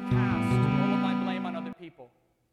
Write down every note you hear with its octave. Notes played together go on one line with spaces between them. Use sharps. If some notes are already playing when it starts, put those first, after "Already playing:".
Already playing: G3 B3
B2
A2
B2
D3
C#3